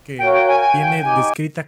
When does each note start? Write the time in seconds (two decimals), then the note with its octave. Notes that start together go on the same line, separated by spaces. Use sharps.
0.19 F#4 A#4 C#5 F5 G5
0.33 G5
0.47 G#5
0.60 G#5
0.81 G5
1.02 D#4 G4 G#5